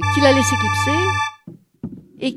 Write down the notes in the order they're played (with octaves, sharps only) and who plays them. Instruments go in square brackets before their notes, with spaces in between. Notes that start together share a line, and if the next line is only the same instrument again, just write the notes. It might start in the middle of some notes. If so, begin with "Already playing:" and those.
[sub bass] G2 [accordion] A5 D6